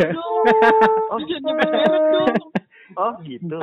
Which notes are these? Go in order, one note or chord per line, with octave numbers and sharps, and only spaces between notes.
A4
D#4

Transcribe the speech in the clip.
dong. Oh, jangan nyebut merek dong. Oh, gitu.